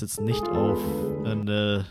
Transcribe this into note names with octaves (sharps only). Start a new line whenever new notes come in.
G#3 A4
G#4
G#3
F4
E2 A4
G#3 B4
D2
G#3
G#3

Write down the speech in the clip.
jetzt nicht auf eine